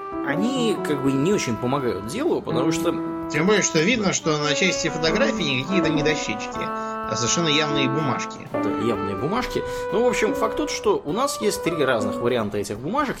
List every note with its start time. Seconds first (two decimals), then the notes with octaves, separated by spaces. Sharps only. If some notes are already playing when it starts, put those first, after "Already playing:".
Already playing: G4
0.12 E4
0.28 C#4
0.33 D4 F#4
0.56 E3
0.76 F#3 E4
2.50 E3 E4
4.23 D4
4.38 D4
4.45 C#4
4.66 C#4
4.87 B3
5.09 G3 A3
5.38 G3
5.67 A3 E4
5.83 D4
5.95 B3 C#4
6.24 B3
6.53 A3
7.68 E4
8.54 D4 G4
8.68 A4
8.82 G4
8.96 A4
9.10 G4
9.41 B4
10.28 C#4
11.14 D5
11.43 B4
11.67 E5
11.72 D5
12.00 B3 C#5